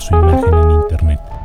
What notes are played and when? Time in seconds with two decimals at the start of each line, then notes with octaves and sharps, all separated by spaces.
0.13 G#4
0.23 G4
0.33 C4
0.43 A#4
0.53 G#4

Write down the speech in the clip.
su imagen en Internet.